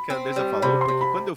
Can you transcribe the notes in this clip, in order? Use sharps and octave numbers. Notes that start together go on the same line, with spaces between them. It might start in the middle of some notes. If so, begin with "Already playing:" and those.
Already playing: B5
C4
G3
C3 B5
C6
C3
B5